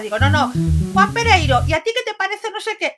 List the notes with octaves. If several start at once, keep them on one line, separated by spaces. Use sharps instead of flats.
G2
B3
E3
D#2
F#3
G3
C#3
F2
D#1
F1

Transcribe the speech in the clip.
Digo, no, no, Juan Pereiro, ¿y a ti qué te parece no sé qué?